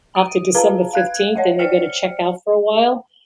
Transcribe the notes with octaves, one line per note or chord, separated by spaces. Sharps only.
D#6 D7 D#7
F4 G#4 B4 F5 A5 A#5
F5 F#6 G#6
C#5 D#5 E5 F#5
C5 D5 G5 F6 C#7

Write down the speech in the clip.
after December 15th and they're going to check out for a while.